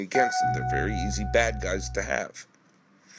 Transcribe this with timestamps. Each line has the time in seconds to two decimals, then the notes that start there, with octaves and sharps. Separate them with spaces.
0.15 F#5
0.44 B1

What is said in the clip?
against them. They're very easy bad guys to have.